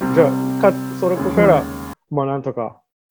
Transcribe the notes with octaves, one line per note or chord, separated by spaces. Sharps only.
C2 C3 G3 C4
D#2 C#3 G#3 C#4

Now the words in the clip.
じゃあ、かそれから、まあなんとか、